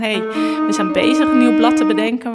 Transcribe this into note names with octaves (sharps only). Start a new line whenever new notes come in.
A3
D#4
D#4
D#4
D4
D#4